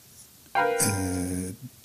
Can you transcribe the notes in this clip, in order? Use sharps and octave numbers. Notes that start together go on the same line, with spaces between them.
A#4 B4 F5 G5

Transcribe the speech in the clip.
eh,